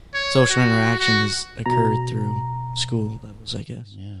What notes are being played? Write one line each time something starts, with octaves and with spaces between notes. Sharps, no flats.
C#5
F#4
F#4
B2 A#5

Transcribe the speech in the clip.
social interaction has occurred through school levels. I guess Yeah.